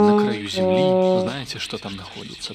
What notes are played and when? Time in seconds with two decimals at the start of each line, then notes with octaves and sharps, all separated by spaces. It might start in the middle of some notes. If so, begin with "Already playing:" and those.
Already playing: G#3
0.55 F#3